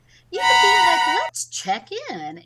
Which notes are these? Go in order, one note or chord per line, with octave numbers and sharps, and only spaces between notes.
F#5 A#5 B5